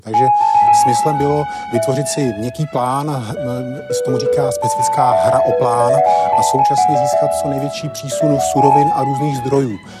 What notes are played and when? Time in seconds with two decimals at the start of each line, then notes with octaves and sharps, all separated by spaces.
0.14 G#5
0.27 G#5
0.41 A5
0.55 G#5
0.68 G#5
1.75 E5
3.37 D5
3.90 B4
4.08 A4
4.26 B4
4.44 D5
4.62 A5
4.79 A5
4.97 F#5
5.12 E5
5.25 E5
5.39 E5
5.51 B4
5.80 D5
5.89 E5
5.97 F#5
6.06 G#5
6.32 A5
6.59 G#5
6.78 F#5
6.95 D5
7.13 E5
8.12 D5
8.21 E5
8.38 F#5
8.57 G#5
8.63 A5
8.71 G#5